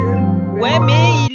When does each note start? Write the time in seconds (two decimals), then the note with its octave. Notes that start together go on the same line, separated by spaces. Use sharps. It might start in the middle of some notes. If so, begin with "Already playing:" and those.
Already playing: G2 F3 C4 C6
0.63 A#2 A#3 A#5
0.73 C6
0.82 D#6
0.91 A#5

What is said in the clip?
anciennes pour faire, Ouais, mais euh, il